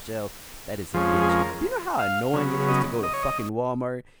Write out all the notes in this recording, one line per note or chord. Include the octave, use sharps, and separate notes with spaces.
F2 F3 G#3 C#4
G#4
A#4
F5
C#3 F#3 B3
D#5
D#5
C#5
D#5